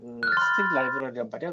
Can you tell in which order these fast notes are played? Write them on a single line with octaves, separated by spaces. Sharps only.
F#6 F6 A6 C6 B5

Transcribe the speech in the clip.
그 스팀 라이브러리란 말이야.